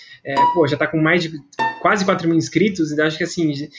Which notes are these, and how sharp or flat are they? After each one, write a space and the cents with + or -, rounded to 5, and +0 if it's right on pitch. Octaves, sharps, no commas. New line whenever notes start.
B5 -30
A5 +40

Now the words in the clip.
é, pô, já tá com mais de quase 4 mil inscritos, e acho que assim,